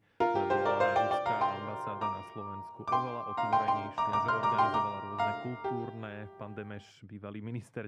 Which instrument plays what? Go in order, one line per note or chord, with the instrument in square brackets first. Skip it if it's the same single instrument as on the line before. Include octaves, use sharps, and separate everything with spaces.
[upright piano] F4 A#4
G4
G4 C5
A#4 D5
C5 F5
D5 G5
D5 G5
F5 A#5
G5 C6
A#5 D6
D6
G5 C6
F5 A#5
G5 C6
G5 C6
A#5 D6
A#5 D6
C6 F6
A#5 D6
G5 C6
A#5 D6
F5 A#5
G4